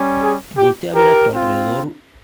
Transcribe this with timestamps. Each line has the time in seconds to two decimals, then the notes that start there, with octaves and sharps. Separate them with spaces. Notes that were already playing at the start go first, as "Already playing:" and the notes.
Already playing: G3 C#4
0.21 G#4
0.57 G4
0.94 G4 A#4
1.32 C4 F4